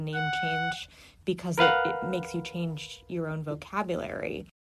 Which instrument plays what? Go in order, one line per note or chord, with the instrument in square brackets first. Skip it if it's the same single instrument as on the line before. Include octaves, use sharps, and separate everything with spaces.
[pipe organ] F#5
[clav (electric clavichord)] A#4 B4 F5 F#5